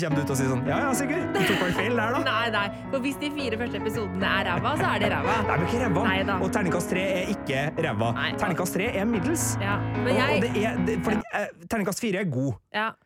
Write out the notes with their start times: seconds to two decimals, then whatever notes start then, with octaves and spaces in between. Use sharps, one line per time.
0.11 F#2 C#4
0.32 B3
0.38 F#2
0.66 G#1
0.72 E4
0.92 D#3 F#4
1.13 E4
1.20 G#1
1.33 E4
1.47 G#1
1.54 G#4
1.75 A2 A4
1.95 C#5
2.02 A1
2.16 E5
2.29 A2
2.36 E5
2.56 B1 E5
2.84 F#3
3.12 F#3
3.38 F#1 C#5
3.66 C#3
3.80 A4
3.93 F#1
4.20 B1 D#5
4.48 A2
4.76 B1
5.03 F#1 C#5
5.24 B4
5.30 F#1
5.44 A4
5.57 F#1
5.64 G#4
5.85 C#3
6.12 E2
6.40 E2
6.66 G#3 F#4
6.87 E4
6.94 C#3
7.08 D#4
7.21 C#2
7.28 C#4
7.49 B1
7.76 A2
8.04 B1
8.31 G#3 C#4
8.58 C#3
8.85 E1
9.13 A1 B3
9.40 A2
9.68 A1
9.94 G#3 B3
10.23 B2
10.50 B2
10.77 E2
11.04 E3